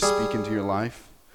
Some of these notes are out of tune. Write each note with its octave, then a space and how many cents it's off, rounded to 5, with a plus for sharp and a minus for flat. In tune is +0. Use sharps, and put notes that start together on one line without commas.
G3 +0 G#4 +0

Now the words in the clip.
speak into your life.